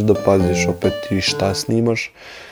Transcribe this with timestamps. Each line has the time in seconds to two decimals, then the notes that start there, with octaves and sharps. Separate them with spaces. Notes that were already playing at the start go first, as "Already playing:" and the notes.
0.15 D5
0.40 F2
0.84 D5
1.28 D3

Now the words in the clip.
da paziš opet i šta snimaš,